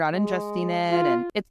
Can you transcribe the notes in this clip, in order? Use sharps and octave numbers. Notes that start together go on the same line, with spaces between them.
G#3
F4